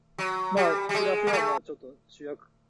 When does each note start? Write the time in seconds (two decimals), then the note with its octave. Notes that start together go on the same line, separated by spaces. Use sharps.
0.18 F#3
0.57 G3
0.89 G3
0.94 G#3
1.27 A#3
1.33 A3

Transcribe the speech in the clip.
まあ、知らせはまあちょっと主役